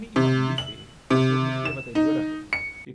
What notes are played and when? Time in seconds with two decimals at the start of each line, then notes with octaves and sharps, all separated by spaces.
0.16 C3
0.58 F#7
1.11 C3
1.65 E7
1.95 D#4
2.53 C#7